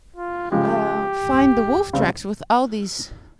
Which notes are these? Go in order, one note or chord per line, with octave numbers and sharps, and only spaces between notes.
F4
C#3 F3 G#3 G4
C#3 G3 C4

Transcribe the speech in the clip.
uh, find the wolf tracks with all these